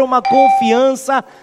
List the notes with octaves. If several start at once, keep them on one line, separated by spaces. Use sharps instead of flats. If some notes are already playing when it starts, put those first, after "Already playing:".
G5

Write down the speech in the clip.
uma confiança